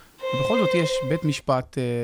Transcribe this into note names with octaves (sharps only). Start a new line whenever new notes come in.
C5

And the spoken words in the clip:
ובכל זאת יש בית משפט, אה,